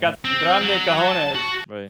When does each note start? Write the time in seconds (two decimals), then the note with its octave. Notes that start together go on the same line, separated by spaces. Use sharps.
0.25 C4
0.61 F#3
1.08 A5
1.35 F#4